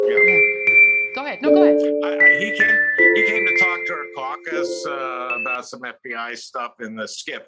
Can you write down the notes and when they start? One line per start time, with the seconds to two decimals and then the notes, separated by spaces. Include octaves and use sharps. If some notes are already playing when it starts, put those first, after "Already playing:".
Already playing: G#4 C5
0.17 C7
0.28 D7
0.67 D7
1.44 D4 A4 D5
2.20 B6
2.60 A6
2.98 F4 A4 C5 B6
3.18 C7
3.36 D7
3.56 C7
4.52 F4 A4 C5
5.30 E7